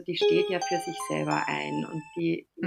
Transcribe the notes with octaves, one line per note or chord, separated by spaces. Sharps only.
G#4
G5
C6
A5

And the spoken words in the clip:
die steht ja für sich selber ein und die mhm.